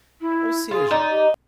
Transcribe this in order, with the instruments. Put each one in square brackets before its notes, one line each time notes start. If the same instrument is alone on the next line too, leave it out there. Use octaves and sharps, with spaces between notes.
[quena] E4
[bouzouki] F4 [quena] G#4
[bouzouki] D#4 [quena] D5
[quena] G4